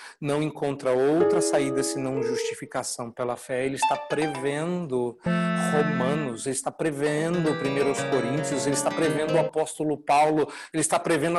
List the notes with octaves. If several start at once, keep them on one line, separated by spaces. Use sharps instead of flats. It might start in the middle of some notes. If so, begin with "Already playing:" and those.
E4 G#4 D5
A4 A#4
A5
D5
G#4
G5
E3
F3 A3
E3
G4
G3
A#3
C#3
E4
F#3
A3
D4
G3
D#3
C4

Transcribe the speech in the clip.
não encontra outra saída senão justificação pela fé. Ele está prevendo Romanos, ele está prevendo 1 Coríntios, ele está prevendo o apóstolo Paulo, ele está prevendo